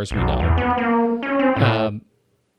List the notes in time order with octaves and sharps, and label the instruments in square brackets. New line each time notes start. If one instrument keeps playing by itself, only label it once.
[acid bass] B1
E2
B3
A#3
C#4
C4
A2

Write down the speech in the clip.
as we know, um,